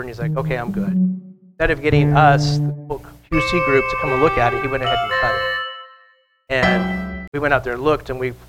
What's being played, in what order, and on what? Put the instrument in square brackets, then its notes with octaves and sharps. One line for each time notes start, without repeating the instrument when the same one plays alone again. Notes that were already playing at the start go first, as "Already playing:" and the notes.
[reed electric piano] D#3
G3
F#3
[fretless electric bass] D3
[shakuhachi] C5 [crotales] D6 C#7 E7
[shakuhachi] G4
[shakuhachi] F5 [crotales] E6 F#7
[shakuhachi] C5 [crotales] E6 A6 A#6
[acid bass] C#2 [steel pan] F#3 [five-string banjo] E5 G5 [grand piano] B6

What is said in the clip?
and he's like, "Okay, I'm good." Instead of getting us, the QC group, to come and look at it, he went ahead and cut it. And we went out there and looked, and we